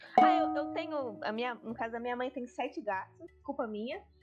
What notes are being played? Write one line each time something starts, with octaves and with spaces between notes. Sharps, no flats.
D#4 F#5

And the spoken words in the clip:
Ah, eu, eu tenho. A minha, no caso, a minha mãe tem sete gatos, culpa minha.